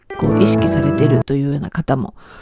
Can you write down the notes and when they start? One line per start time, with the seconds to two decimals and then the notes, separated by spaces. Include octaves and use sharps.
0.10 G4
0.22 A2 E3 A3
0.31 D4
0.41 C#4
0.58 F#2 E3 G3 E4
0.72 E4
0.83 E4
0.96 B2 A3